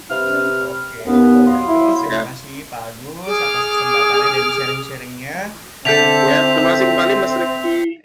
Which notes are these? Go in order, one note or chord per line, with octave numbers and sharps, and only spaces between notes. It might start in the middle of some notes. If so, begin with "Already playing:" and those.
C3 B4 F6
D#2 B3
F#3 F5 C6
E4
G#4 D6 F6
D3 C4 A4 E5 G6 B6 F7